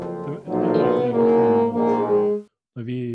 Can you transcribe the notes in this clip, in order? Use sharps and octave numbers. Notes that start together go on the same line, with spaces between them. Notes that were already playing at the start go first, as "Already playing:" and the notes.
Already playing: F#1 F2 F3
B1 A#2 F3 F#3
B3
F#1 F#2 D#3 A#3
A#1 G#2 D#3 A#3
G#3